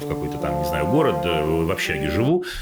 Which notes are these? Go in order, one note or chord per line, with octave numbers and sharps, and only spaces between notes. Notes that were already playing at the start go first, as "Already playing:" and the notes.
Already playing: D3
F3
G3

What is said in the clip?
в какой-то там, не знаю, город, э, в общаге живу,